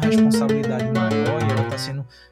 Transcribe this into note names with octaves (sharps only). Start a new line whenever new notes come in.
A3
A3
A#3
A3
A#3
A3
F#3
D3
A#2
A2
C3
A#2
C3